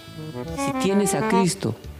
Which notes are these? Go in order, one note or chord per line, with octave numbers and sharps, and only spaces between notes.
D#3
B2
E3
C#4
C4
G3
G4
A3
A#3